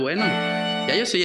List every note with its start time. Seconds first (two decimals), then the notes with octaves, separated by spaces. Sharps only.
0.17 F3 A3 D4 F#5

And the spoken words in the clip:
bueno, ya yo soy